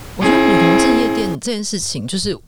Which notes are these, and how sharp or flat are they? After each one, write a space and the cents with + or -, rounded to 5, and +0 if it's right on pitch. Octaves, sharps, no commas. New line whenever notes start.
C4 +45 E4 +0 G#4 +20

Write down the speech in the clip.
我觉得女同志夜店这件事情，就是